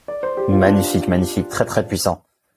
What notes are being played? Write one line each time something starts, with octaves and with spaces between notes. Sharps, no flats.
D5
C5
G4
F4
D4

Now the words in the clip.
Magnifique, magnifique, très très puissant.